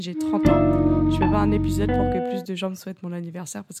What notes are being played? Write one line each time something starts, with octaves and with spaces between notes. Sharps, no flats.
D#4
F#1 E3 A#3 D4 F4 E5
A5
B3